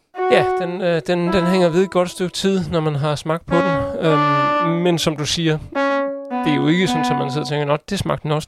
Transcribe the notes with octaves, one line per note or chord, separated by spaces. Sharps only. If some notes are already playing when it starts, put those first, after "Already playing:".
F#4
E4
C#4
D4
C#4
B3
B3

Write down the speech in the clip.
Ja, den, øh, den, den hænger ved et godt stykke tid, når man har smagt på den. Øhm, men som du siger, det er jo ikke sådan, at man sidder og tænker, at det smagte den også